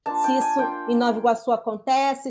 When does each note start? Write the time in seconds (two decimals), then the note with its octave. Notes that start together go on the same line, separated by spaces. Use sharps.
0.06 A#3 D4 F4 A5
0.24 G5
0.41 G#5
0.58 A#3 D4 F4 G5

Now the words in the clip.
Se isso em Nova Iguaçu acontece?